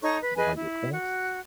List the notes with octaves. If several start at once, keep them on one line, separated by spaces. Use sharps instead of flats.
D#4 A4 C#5 C#6
B4
G#4 B4 D#5 G#5
E4
F#4